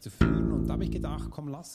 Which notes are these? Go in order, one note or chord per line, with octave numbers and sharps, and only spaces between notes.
A1 D2